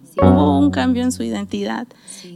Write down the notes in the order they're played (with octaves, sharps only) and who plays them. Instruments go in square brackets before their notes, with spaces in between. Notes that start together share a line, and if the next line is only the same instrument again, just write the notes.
[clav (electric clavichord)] F#2 C#5